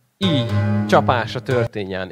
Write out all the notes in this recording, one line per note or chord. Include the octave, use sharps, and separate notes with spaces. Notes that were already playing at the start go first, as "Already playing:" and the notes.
A#2
G#2
A#2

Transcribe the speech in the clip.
így csapása történjen.